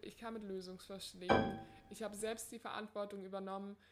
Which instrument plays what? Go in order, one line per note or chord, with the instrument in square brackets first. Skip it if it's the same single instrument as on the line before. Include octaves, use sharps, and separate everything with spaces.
[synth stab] G#1 D#2 A2 G5 G#6